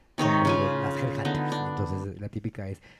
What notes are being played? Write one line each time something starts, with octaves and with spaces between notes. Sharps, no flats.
C3 D#3 D#4 C#5
C#3 F4 G#5
D3 B3 D#4
D4